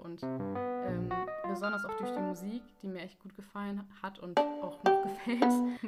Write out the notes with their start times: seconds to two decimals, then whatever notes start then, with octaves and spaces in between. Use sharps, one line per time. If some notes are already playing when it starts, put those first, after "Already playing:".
0.23 C3
0.40 G2
0.55 B3
0.88 A#1
1.11 F#4
1.28 D#5
1.44 F4
1.64 F6
1.89 A4
2.03 B3
2.17 D4
4.37 D4
4.86 G4
5.42 B3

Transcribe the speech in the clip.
Und ähm, besonders auch durch die Musik, die mir echt gut gefallen hat und auch noch gefällt.